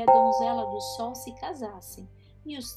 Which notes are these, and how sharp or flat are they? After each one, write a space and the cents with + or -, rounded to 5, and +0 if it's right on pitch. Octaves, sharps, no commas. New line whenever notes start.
C5 +0 G5 +5 A#5 -30